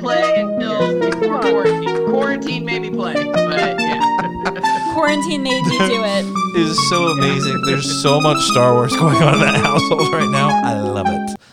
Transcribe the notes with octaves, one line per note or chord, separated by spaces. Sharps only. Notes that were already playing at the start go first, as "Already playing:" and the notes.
Already playing: F3
D#5
E4
D#5
G#3
B3
F3 B4
E4 A#4
A3 A4
C#4 A#4
E3 A4
F#4 A#4
A3
C#4
E3
F#4
A#3
D4 D5
F3 D#5
G4 F5
A#3 A5
D4 A#5
F3
G4
C4 A5
E4
G3 B5
G3
C4 B5
E4 C6
G3 C#6
G3
F#3 D6
A3
C#3 C#6
D6
C#4
D#6
F#3 D#6
A3 E6
C#3 E6
C#4
C4 D#6
D#6
E4
E6
G#3 D#6
A4
C4 D6
E4 C#6
G#3 D6
D#6
A4
D6
C#4 C#6
F#4 C#6
G#3 D6
C#6
G#3
G#5
C#4
F#4
G#3 G5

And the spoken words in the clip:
play until before quarantine. Quarantine made me play, but yeah. Quarantine made me do it. It is so amazing. There's so much Star Wars going on in that household right now. I love it.